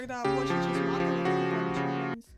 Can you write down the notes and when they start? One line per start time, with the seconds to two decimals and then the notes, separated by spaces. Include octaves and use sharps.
0.24 C#3 G4
0.50 F3
0.75 C#3
1.00 F3
1.25 C#3 F#4
1.51 F3
1.76 C#3